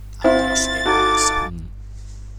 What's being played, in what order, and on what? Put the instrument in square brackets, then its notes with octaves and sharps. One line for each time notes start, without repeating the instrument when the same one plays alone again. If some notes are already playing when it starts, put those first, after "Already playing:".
[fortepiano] C4 E4 [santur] F4 [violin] A6
[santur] D#4 A4 G#5 [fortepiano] F#4 [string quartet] D6